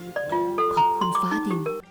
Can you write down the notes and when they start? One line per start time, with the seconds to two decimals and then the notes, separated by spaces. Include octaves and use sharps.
0.16 D5
0.32 F4
0.58 A4
0.77 A#5
1.01 C6
1.15 D6
1.31 D#4
1.51 G4
1.66 A#4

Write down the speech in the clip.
คุณฟ้าดิน